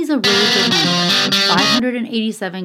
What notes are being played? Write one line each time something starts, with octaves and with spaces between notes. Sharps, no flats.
A#3 B3
F#4 G5
F3
G3 B3
G3
C#4 D#5